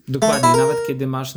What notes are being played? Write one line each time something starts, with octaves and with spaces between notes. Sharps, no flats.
A3
C#5
E4
A#4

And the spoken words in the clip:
Dokładnie, nawet kiedy masz